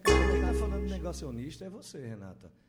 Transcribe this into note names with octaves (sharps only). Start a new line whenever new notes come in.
C2 G#4 C#6 A6